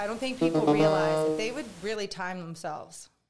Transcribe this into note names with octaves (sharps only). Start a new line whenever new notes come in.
E3
D#3
D3
D#3